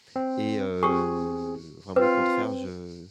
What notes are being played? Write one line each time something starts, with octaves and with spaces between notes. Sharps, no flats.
C4
C4 G4 G#4 C#6
C4 F4 B4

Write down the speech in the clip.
Et vraiment au contraire,